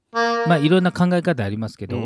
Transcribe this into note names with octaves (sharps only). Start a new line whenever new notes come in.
A#3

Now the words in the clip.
まあいろんな考え方ありますけど、うん。